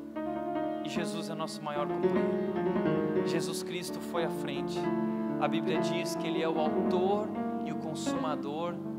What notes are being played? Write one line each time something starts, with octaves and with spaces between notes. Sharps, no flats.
D#4
F4
D#4
F4
D#4
G#3
F3
F3
F#3
G#3
F#3
F3
F#3
G#3
D#3
D#3
F#3
F3
F3
F3
F#3
F3
F3
F#3
A#3
G#3
F#3
G#3
A#3
C#4
C4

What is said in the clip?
E Jesus é nosso maior companheiro. Jesus Cristo foi à frente. A Bíblia diz que Ele é o autor e o consumador